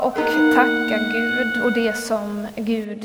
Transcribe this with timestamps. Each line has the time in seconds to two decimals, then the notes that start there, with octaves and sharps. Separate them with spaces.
0.16 A#3 B3 D#4 F#5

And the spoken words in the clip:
och tacka Gud och det som Gud